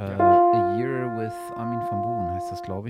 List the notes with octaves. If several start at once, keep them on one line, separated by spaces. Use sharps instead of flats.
F4